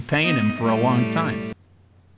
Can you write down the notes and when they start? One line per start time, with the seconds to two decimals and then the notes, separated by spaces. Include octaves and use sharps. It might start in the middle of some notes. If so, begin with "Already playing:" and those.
0.22 B3 D#4 D#5
0.61 A2 G3 A3